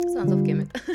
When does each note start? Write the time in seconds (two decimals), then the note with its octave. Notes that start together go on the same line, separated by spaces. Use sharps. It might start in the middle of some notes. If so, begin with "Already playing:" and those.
Already playing: F4
0.24 D3 G3